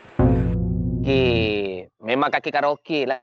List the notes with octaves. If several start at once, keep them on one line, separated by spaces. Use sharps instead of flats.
A1 F2 B2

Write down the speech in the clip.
Okey, memang kaki karaoke lah.